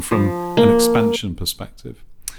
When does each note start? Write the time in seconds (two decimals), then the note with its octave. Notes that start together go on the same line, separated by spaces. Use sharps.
0.11 F3
0.57 A#3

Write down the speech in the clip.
from an expansion perspective.